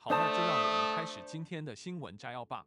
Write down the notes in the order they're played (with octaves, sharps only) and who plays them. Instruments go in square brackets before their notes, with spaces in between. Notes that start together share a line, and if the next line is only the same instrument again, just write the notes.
[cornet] A3 [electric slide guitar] D4 C5 A5 [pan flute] D#6